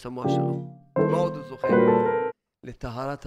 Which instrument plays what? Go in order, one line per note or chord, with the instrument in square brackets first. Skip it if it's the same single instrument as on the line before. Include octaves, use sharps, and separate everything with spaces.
[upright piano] C#3 F3 A#3 D4 G4
[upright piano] D#3 G3 B3 E4 A4 [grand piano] C5
[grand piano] C5
[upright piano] A#2 G3 A#3 D4 F#4 [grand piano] B4
[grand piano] A#4
A4
A#4